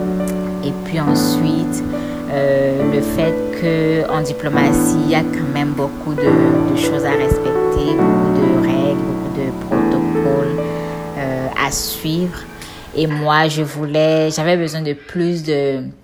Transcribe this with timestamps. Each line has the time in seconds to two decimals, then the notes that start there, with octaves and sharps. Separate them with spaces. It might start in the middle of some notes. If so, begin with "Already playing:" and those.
Already playing: D2 D3 F#3 D5
0.20 D5
1.07 A2 E3 B3 D4
1.93 D5
2.37 E5
2.80 A2 A3 D4 D5
3.23 B4
3.66 D5
4.10 B4
4.53 A2 E3 B3 D4
6.18 B4
6.26 A1 A2 E3 D4 D5
6.55 D5
6.84 B4
7.12 A4
7.46 A4
7.55 F#4
7.87 E4
7.99 B1 A2 A3 D4 F#4
8.42 E4
9.72 E2 E3 A3 D4
10.15 A4
10.58 D5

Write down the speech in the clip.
Et puis ensuite, euh, le fait que en diplomatie, il y a quand même beaucoup de, choses à respecter, beaucoup de règles, beaucoup de protocoles euh, à suivre. Et moi, je voulais, j'avais besoin de plus de,